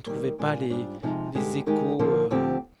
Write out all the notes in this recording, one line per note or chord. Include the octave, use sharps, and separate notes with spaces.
D#3 G3 A#3
A#2 G#3 D4 F4
G#2 G3 D4 F4
F2 C3 F3 G#3 D#4
G2 D3 G#3 D#4 G4
D#3 G#3 D#4 G4
D#2 D3 F3 A#3
D2 D3 F3 C4 G4